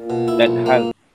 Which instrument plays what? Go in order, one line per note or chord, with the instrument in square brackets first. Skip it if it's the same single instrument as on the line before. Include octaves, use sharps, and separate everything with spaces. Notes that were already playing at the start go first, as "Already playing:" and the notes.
Already playing: [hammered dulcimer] A#2
[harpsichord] B2
E4
B1
A#3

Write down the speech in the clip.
tadhal.